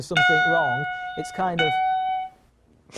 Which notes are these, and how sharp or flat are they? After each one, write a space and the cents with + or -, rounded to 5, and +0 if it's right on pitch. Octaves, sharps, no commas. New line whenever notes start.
F#5 -25
F#5 +25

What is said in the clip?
something wrong, it's kind of.